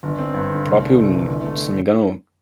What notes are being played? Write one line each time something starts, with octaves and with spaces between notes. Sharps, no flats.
G1
C4
G2
D3
C2
A3
C3
E3
G1
A3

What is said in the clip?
próprio, se não me engano,